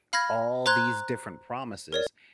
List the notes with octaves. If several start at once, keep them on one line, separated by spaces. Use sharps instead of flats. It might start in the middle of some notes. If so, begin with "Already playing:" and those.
F5 B5 F6 G#6 A#6
C5 A#5 C6 F#6 G#6
A#4 C#5 D5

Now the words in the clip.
all these different promises,